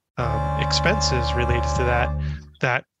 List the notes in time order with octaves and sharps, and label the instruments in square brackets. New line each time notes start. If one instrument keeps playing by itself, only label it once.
[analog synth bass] D2 [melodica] C#4 C5 D5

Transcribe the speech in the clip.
um, expenses related to that that